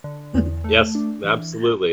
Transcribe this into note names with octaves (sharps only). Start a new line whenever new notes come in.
D3
E2
A3
D4
E3